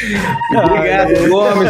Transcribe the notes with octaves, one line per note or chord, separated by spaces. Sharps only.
A#5
C#5